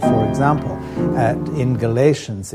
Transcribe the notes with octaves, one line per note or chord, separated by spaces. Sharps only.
D2 C3 F3 D#5 G5
D#2 D3 F3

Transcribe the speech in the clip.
for example, uh, in Galatians,